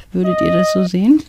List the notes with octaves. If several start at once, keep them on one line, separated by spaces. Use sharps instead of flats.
D#5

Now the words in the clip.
Würdet ihr das so sehen?